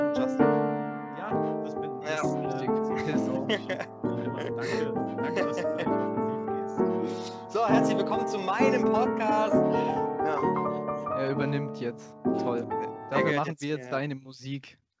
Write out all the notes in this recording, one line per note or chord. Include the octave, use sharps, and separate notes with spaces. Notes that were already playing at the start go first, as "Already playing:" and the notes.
Already playing: D4 D5
C4 C5
D3 A3 A#3 D4 A#4
D#3 A3 D#4 G4
G4
D3 F#3 C4 D#4
G4
A3 A4
G4
A2 G3 C4 D#4
A#2 F#3 A#3 D4 A#4
A#3 A#4
A#3 A#4
A3 A4
A2 G3 C4 D#4 G4
A#3 A#4
D4 D5
D#4 D#5
A2 G3 A3 D4 A4
A3 A4
G4
A2 F#3 A3 A#3 A4
C3 D#3 A3 C4 D#4 G4
G4
C3 G3 A3 D4 A4
A3 A4
A4
A#3 A#4
D4 D5
D3 F#3 A3 C4 D#4 D#5
A#4 A#5
G5
A4 A5
G4 G5
C6
D3 F#3 A3 A#4 A#5
C6
D5 D6
D5 D6
D6
D#5 D#6
D3 A3 D4
A2 F#3 C4 D#4 G4 G5
A4 A5
A2 G3 C5 C6